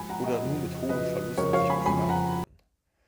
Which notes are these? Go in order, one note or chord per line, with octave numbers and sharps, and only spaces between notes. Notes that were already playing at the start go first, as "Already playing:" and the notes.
Already playing: G#2 F3 G#5 B5
F#5 A#5
D#5 F#5
F2 C#3 F3
F#2 C#3 F3 B4 D#5
F2 C#3 F3 A#4 C#5
C#5 F5
G#5 B5
F2 C#3 F3 G#5 B5
F#5 A#5